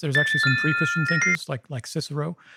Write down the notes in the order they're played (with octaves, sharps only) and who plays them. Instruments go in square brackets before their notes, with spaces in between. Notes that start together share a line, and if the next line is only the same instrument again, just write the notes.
[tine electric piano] A6
[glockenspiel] F6 D#7
A#6
C7